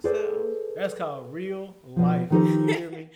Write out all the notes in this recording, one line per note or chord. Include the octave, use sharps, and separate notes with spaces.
G#4 A4 B4 C5 D5
B2 F3
D#3 F3 D#4 G4 A4 C5